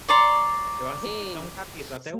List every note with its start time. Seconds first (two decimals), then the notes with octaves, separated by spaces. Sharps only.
0.09 C#5 D5 A#5 C6